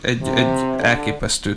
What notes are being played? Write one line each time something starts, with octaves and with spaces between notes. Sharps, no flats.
C3
D3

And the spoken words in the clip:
egy, egy elképesztő